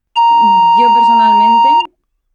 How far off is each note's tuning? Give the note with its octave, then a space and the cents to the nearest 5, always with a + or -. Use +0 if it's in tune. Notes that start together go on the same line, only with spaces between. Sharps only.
A#5 +0